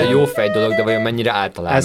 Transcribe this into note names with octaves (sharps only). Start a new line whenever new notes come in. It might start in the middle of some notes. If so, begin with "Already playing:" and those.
B4
E5
D#5
E5
E5